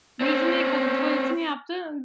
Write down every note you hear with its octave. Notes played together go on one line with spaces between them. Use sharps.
C4 C#4